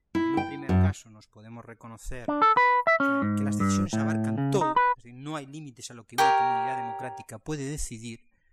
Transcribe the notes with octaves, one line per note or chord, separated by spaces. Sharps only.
E4
G5
F#2
D4
A4
B4
E5
C#4
G#2
G2
A2
C#3
D#4
B4
G4 A#4 C#5